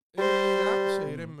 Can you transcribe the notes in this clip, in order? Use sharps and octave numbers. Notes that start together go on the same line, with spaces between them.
G3 C5